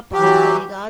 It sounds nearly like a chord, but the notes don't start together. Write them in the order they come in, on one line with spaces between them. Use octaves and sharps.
G4 E3 F#3